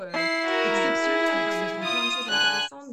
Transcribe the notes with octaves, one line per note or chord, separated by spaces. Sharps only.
E4 C7
F#4 A#4
G#4
F4 D#6
D3 G#5 F#6